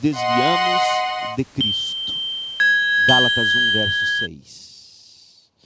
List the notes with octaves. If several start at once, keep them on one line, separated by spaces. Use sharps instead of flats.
D#5 F#5 C6
G7
G#6
G7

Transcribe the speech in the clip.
desviamos de Cristo. Gálatas 1, verso 6.